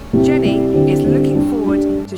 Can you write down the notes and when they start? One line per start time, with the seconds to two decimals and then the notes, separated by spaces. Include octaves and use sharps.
0.13 C3 G3 E4 G4
0.43 C3 G3 E4 G4
0.74 D3 C4 E4 G4
1.04 D3 C4 E4 G4
1.34 G3 D4 G4
1.64 G3 D4 G4